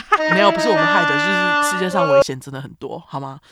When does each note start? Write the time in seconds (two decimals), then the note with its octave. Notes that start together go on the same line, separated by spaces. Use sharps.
0.19 D#4
0.38 E4
0.57 D#4
0.76 D4
1.93 C#4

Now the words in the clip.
没有，不是我们害的，就是世界上危险真的很多，好吗？